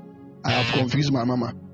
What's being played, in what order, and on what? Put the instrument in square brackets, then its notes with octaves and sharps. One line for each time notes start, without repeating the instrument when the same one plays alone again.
[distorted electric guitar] A#2